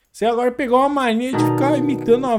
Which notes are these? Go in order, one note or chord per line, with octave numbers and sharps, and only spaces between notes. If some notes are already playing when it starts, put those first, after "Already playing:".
B2 D#3 D4 D#4